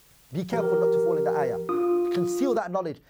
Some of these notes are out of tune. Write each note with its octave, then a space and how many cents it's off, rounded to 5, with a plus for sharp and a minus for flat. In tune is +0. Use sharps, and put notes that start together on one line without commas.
F3 +0 G4 -20 A#4 +0
D4 +5 F4 +0 D#6 -10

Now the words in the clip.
be careful not to fall in the ayah. Conceal that knowledge.